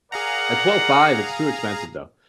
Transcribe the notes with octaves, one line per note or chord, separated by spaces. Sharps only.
G#4 A#4 D5 F5 F#5 A#5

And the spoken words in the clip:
At 12.5, it's too expensive though.